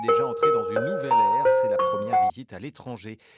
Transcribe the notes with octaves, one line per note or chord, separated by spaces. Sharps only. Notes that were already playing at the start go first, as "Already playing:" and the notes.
Already playing: G#5
A#4
A#4
C#5
A#5
C5
C#6
F#5